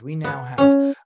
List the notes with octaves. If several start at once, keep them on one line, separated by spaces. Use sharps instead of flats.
B3
C#4